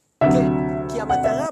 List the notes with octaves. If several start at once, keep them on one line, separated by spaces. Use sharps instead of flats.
D2 C3 F#3 E5
F#5
E5